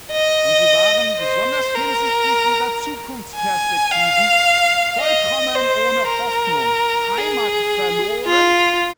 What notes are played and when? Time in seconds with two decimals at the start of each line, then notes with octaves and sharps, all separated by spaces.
0.11 D#5
1.20 C5
1.74 A#4
3.36 G#5
3.91 F5
5.00 D#5
5.54 C5
6.08 A#4
7.18 G#4
8.25 F4